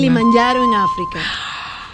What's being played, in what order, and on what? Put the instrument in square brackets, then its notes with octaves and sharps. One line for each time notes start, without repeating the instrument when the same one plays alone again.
[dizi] C6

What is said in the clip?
Kilimanjaro en África.